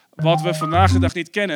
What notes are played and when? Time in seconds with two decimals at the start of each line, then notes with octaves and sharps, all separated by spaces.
0.19 D#3
0.34 G5
0.46 D#5
0.61 D#6
0.74 F#2
0.91 C4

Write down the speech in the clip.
wat we vandaag de dag niet kennen.